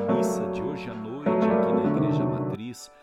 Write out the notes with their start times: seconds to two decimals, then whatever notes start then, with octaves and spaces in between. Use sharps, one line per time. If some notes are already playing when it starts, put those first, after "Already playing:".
Already playing: G3 A#3
0.08 F#3 A3
1.26 F#3 A3
1.42 A3
1.50 G3 A#3
1.72 F#3 A3
1.84 D3 F#3
1.96 C3 D#3
2.08 D3
2.20 D3 F#3
2.39 D3